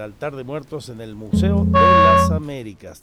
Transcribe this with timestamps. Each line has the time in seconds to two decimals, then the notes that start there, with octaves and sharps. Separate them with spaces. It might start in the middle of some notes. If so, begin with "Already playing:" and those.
1.33 F2 G#3
1.74 C#5